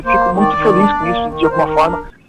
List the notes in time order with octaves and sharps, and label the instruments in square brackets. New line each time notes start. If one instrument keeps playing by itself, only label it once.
[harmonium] A#3 C5
D#3
D5
D#3
D4
A#3
D#3
A#4
D#3 C5
A#4
D4
A#4